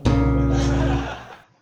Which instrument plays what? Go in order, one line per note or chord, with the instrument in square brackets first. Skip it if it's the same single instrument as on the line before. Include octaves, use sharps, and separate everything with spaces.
[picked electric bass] B1 A#2 C#3